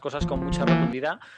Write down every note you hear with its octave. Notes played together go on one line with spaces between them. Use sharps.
E3 F3
D3
F3
D3
A#3
E3